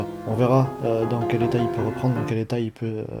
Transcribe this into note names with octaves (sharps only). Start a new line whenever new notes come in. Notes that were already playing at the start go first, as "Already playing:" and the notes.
Already playing: G#2 E3 F4
C2 C3 E3
C2 B2 G#4
F4
G#2 F3 G#4
F4
D2 C3 E3 F4
F4
C2 B2
D3 F3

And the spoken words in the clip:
on verra dans quel état il peut reprendre, dans quel état il peut